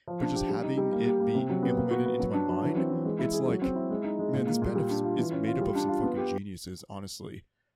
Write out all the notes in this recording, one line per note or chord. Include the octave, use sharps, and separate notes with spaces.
F3
D4
G4
G3
D#4
G3
A#3
G4
A#3
C3
F#3
B3
A#3
F#4
B4
F#3
D4
F#3
E3
C4
E3
G#3
E4
G#4
F#3
C4
E4
G#3
D#4
G#3
A#2
A#3
A#2
G3
D4
F4
E3
C#4
F4
G3
D4
F4
B3
G4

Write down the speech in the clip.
but just having it be implemented into my mind, it's like, man, this band is, is made up of some fucking geniuses, honestly.